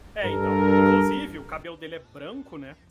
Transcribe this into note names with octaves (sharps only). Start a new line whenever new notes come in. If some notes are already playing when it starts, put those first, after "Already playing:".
G2 A4 A#4